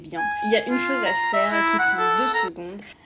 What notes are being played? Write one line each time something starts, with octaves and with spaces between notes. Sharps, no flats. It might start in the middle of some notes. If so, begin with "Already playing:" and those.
G#5
F4
A#5
E5
E4
F#5
A4
A#5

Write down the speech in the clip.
bien, il y a une chose à faire qui prend deux secondes.